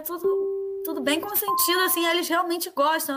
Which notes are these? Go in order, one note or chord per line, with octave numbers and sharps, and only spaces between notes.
G4
C6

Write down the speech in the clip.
Tudo, tudo bem consentido, assim, eles realmente gostam.